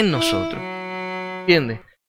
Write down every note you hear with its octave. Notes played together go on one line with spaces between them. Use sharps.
E4
F#3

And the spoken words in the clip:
en nosotros. ¿Entiendes?